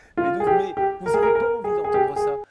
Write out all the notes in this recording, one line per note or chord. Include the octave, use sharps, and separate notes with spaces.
F4
G#4
G4
G4
A#4
G#4
A#4
A#4
G#4
G#4
G4
G#4